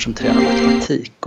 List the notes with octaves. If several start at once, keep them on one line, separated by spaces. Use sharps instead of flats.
A#3 C4 G4 C7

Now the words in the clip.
som tränar matematik.